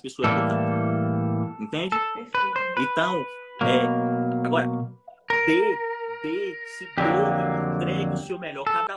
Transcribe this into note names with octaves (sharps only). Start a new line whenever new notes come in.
A2 E3 G3 A#3 A4
A4
B4
C5
B4
B2 F#3 A#3
A#4
F2 D3 F#3 A#3 G4
A4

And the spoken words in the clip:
pessoas no campo. Entende? Perfeito. Então, é, agora, dê dê, se doe, entregue o seu melhor. Cada